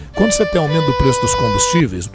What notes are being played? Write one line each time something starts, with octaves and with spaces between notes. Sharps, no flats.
D5
B4